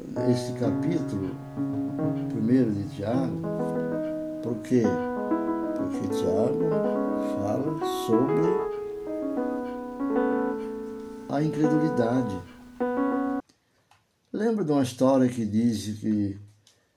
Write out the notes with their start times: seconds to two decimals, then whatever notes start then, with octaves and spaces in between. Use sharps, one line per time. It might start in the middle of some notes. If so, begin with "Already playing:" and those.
0.16 B2
0.64 C#3
1.57 C#3
1.73 C#3
1.88 C#3
1.98 D#3
2.03 C#3
3.14 E3
3.44 G#3
3.59 B3
3.75 B3
3.92 D#4
4.84 B3
5.16 G#3
5.31 E4
5.48 E4
5.63 D#4
5.78 C#4
5.94 B3
6.10 A3
6.25 A3
6.60 A3
6.71 G#3
6.84 B3
6.95 C#4
7.07 D#4
7.66 E4
7.81 F#4
8.13 E4
8.29 G#4
8.44 A4
8.59 G#4
9.07 D#4
9.22 C#4
9.37 B3
10.00 C#4
10.10 A3
10.16 B3
10.31 A3
11.40 A3
11.64 B3
12.80 B3
12.97 C#4
13.12 B3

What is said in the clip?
esse capítulo primeiro de Tiago, porque porque Tiago fala sobre a incredulidade. Lembra de uma história que diz que